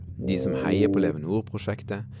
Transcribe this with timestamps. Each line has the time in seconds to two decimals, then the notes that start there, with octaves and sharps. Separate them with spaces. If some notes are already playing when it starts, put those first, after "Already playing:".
0.23 C2
0.63 G2